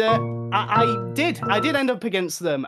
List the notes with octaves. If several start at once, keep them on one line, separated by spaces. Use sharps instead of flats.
A#2 A#3 C#6
A#2 A#3 E6
A#2 A#3 E6
E6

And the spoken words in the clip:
uh I, I did. I did end up against them.